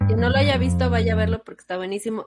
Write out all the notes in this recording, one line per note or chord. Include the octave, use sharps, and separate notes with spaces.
G2
F2
G2
F2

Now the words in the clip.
Quien no lo haya visto, vaya a verlo porque está buenísimo.